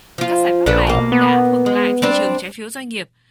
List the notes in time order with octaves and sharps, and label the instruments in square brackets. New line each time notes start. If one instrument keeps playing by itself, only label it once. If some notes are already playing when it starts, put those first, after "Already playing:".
[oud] F3 F4
[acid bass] A#1 [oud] D4 A4 B4
[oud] B2 A#3
[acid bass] B3
[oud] G#3
G3 C4 D4